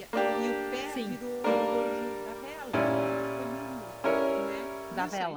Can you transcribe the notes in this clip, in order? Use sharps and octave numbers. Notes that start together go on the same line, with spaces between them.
A#3 D4 G4
G3 A#3 D4 A#4
A#2 G3 C#4 E4
G3 C#4 E4 A#4 C#5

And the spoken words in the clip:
e, e o pé Sim. virou o apoio de, da vela, entendeu? Ficou lindo, né? Da Isso vela.